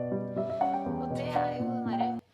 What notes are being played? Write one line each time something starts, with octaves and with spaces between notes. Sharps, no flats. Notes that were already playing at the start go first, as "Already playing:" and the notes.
Already playing: B2 D5
G3
G3 E5
E5
C#4 F#5
G5
E2
B2
D4 F#5
A#2
A#2
G5
F#5